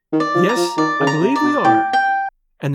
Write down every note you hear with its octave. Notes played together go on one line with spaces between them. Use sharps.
D#3
D5
F3
A#5
F3
D#3 D5
C#3
A#5
C3
D5
B2
A2 G5
G5